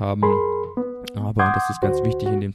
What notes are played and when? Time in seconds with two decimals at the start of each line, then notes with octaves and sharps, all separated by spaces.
0.22 F#2 G#4 A#4 B5 C6
0.77 B3
1.39 F#5 C6 D6 D#6 G6 G#6
1.83 D2 F#4 C5
2.26 F#4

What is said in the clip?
haben. Aber, und das ist ganz wichtig in dem